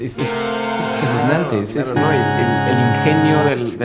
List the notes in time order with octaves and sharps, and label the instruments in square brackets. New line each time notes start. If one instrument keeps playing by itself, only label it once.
[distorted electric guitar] C3 [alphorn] A3 [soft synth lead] A#4 [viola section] C5 F5 F#5
[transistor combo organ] G#2 C#3 F#5 G#5 A#5